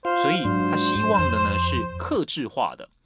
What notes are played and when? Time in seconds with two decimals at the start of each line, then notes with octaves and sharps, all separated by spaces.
0.05 F4 C5 F5
0.45 G#2 F#3 D4 C5
1.18 F2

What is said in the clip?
所以他希望的呢是克制化的